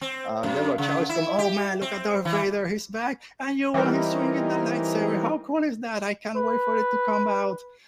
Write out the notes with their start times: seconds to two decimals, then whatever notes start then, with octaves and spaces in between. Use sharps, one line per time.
0.01 C4
0.43 F#2
0.78 C#3
1.09 E4
1.39 G4
1.81 C4
2.25 E3
3.74 E3 G3 C4 D#4 A#4
6.37 B4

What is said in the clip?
Uh, Deborah Chow is coming. Oh man, look at Darth Vader, he's back, and you want he's swinging the lightsaber. How cool is that? I can't wait for it to come out.